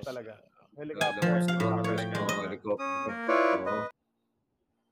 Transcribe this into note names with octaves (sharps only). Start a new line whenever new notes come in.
G#5
F3
F5
A2
C#5
G5
G#3
D#5
C#4 D#6
A#3 A#4
E4 F4 B4 C#5 D5
B4 D#5